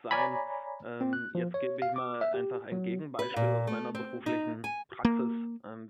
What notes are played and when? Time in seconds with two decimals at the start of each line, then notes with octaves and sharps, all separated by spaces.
0.11 C#5 D5 G#5 A#5 B5
1.01 C4
1.13 F#6
1.35 F3
1.54 C#5
1.82 F5
1.96 D6
2.21 E5
2.34 G4
2.72 F#3
3.19 B4
3.36 A#2
3.67 A3
3.95 C4
4.26 D#4
4.64 G#5
5.05 A#3